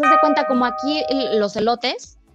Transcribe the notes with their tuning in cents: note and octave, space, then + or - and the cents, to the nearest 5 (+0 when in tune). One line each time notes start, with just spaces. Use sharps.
D#5 -5 G5 -30